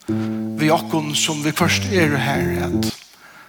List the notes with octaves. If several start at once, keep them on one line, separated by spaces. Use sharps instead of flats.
A2
G2
A2
F2
A2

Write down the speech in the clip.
vi okkon som vi først er her at